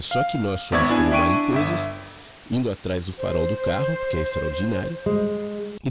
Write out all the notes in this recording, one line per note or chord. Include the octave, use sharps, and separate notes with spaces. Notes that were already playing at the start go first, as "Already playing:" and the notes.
F5
G#1 B3 D5 E5 C#6 G#6
B3 D4 E4 G#5
D4 E5 G5 C#6 D7 D#7
G1 E5
C5
G#3